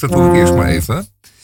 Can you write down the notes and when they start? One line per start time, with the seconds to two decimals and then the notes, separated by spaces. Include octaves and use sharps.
0.10 G2 F3
0.19 F2
0.27 E2
0.36 F2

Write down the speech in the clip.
Dat doe ik eerst maar even.